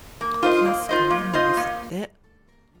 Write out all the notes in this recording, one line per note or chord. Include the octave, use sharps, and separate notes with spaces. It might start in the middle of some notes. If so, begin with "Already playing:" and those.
A#3
F4 C5 D#5
A#3
F4 C5 D#5
A#3
F4 C5 D#5
A#3